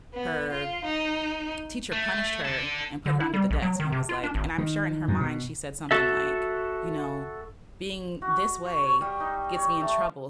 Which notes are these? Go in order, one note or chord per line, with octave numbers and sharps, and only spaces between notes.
B3
F4
D#4
A3
D4 A4
D3
E4
G3
A#1
F#3
D#3
C3
F4
D4
G#1
D#3
F#2
B2
F#4 A4 E5
F#4
C#6
C#5
G3
D#4
C#5
A3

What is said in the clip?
her teacher punished her and put her under the desk and was like, and I'm sure in her mind she said something like, you know, being this way gets me in trouble.